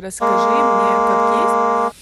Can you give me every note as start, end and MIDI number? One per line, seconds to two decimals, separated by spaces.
0.21 1.87 56
0.21 1.87 58